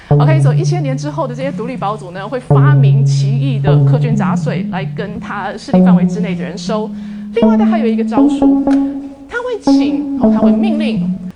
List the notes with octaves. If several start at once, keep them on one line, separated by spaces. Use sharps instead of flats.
D3
C#3
D3
F3
F#3
F3
D3
F3
D3
D3
C#3
D3
C#3
D3
G#3
F#3
F3
D3
F#3
G#3
F3
D3
F3
G#3
A3
F#3
F3
G#3
B3
A3
C#4
D4
C#4
C#4
C#4
C#4
D4
C#4
B3
A3
A3
F3
F#3